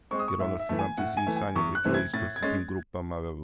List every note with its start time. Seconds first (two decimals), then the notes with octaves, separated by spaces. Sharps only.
0.11 G#3 C4 C#6
0.19 D#6
0.28 C#6
0.40 G#2 E5
0.59 E5
0.69 E3 A3
0.79 G#5
0.98 A2 F#5
1.17 G#5
1.27 E3 A3
1.36 G#5
1.56 E2 C#6
1.75 F#6
1.85 C3 E3 A3 C4
1.94 G#6
2.14 A2 A6
2.36 G#6
2.42 G#3 C#4 A6